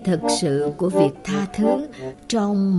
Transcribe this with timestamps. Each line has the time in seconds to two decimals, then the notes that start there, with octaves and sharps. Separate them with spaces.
0.21 A#3 D4
0.55 D3
0.91 G3 D4 G4
1.27 D3
1.61 G3 D4 G4
1.96 C3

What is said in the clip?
thực sự của việc tha thứ trong